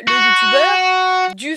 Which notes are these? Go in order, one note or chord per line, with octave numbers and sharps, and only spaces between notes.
F#4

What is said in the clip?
le youtubeur, du